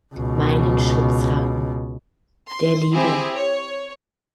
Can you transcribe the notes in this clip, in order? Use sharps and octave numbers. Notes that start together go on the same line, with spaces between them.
C#2 B2
C6
C4 E4 G4 G#4
C#5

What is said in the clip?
meinen Schutzraum der Liebe.